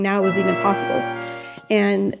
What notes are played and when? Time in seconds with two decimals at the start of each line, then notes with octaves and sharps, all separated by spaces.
0.22 A#2 G3 A#3 C#4 E5
0.68 G5
1.14 F5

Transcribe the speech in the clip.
now was even possible. And